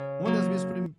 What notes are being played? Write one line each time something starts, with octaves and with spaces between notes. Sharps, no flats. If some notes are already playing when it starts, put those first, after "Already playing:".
Already playing: C#3
F#3 A#3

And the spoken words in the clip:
uma das minhas prim...